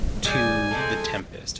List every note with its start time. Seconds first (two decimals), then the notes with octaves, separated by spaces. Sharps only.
0.24 G3 G#3 G#5
0.71 C3 G#3 F4 A4